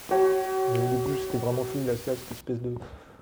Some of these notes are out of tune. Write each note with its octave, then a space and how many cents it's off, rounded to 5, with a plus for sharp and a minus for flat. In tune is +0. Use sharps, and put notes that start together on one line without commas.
F#4 +45 C#5 -10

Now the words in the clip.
Pouah. Mais au début, c'était vraiment Flux glacial, cette espèce de.